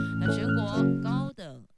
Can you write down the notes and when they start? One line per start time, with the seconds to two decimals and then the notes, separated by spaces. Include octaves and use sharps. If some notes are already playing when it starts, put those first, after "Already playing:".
Already playing: A2 E3 A3 C#4 F6
0.25 A2 E3 A3 C#4 F#6
0.49 F6
0.73 C#3 F#3 A#3 C#4